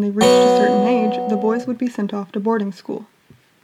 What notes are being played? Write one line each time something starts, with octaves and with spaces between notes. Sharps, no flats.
F#3 B3